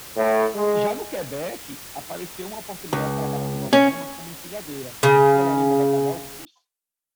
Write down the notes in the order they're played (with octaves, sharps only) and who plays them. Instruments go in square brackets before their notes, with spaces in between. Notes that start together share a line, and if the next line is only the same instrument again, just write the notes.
[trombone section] A2
G#3
[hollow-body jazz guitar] C#2
C#4
[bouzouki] C#3